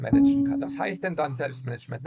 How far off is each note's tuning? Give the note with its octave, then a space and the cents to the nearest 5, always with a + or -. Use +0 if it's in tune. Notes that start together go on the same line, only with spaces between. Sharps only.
C#4 +10